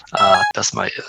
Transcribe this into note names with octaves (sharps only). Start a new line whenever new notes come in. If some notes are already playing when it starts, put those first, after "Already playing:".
E5
G#5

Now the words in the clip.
dass man